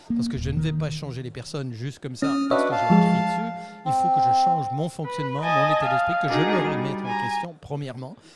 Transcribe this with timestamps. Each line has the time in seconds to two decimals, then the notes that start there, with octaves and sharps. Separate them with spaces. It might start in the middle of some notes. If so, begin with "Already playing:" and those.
0.10 A#3
0.36 D#1
0.57 D#3
2.22 C#4 D#6 F6
2.51 D4 F#4 B4 C#5 D#5 E5
2.72 F5 A5
2.90 F3 G#3 G#4
3.86 C4
5.04 B4
5.41 D#5 G#5 A5
5.85 F5
6.28 D4 D#4 F#4 G#4 A#4
6.61 G3
7.05 G#5 A#5